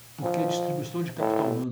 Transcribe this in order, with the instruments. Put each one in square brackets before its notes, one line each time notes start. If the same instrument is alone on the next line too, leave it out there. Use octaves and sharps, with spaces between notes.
[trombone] F3
A2